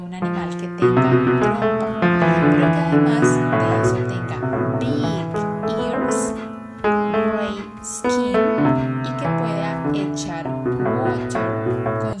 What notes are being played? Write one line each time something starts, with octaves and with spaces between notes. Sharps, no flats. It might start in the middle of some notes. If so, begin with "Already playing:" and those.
F3
B2
C3
B2
B2
G#3
A3
F3
E3
D3
E3
D3
B2
A2
A2
B2
C3
A2
B2
C3
D3
E3
G#3
A3
B3
C4
B3
A3
G#3
A3
B3
A3
D3
C3
E3
D3
C3
B2
B2
A2
B2
A2
B2
A2